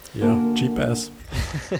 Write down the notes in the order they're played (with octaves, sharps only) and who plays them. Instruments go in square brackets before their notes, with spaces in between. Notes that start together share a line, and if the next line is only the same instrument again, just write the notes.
[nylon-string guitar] F#2 D3 A#3 F#4 A#4 A5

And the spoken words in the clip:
Ja, cheap ass.